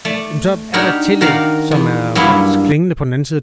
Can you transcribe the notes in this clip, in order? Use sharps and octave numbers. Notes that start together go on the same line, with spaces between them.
A3 D5
D4 D#4 F#4 G4 A#4 C#5
D#3 F#4 A#4 D5 F5
E2
G2 F#3 A#3 C#4 D4 E4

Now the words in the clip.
jamen så er der et tillæg, som er ret klingende på den anden side af